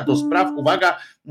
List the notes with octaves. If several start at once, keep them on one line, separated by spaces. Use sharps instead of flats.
D4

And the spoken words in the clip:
do spraw, uwaga,